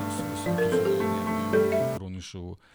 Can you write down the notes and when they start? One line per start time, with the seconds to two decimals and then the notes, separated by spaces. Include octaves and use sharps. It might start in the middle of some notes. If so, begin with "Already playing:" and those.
Already playing: G2 A3
0.18 G2
0.46 F3 D5
0.58 A#4
0.72 C4 A4
0.85 G4
1.00 A3
1.27 A3
1.53 G3 A4
1.72 E5
1.80 C3